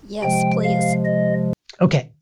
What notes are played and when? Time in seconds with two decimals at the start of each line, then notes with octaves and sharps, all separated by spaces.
0.22 C3 F3 G#3 G5
0.64 F5
1.05 D#5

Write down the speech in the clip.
Yes, please. Okay.